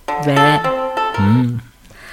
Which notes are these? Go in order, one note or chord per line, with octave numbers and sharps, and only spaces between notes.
D3
A4
C4
A4
A#4